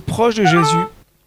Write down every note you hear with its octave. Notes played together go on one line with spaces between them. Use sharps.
F#5
F5
G4
A4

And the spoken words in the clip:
proches de Jésus